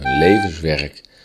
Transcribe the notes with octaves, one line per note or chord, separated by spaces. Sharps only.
G5